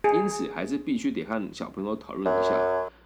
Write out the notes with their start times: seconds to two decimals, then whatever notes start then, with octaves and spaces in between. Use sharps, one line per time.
0.04 G#4
2.25 F#2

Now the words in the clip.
因此，还是必须得和小朋友讨论一下。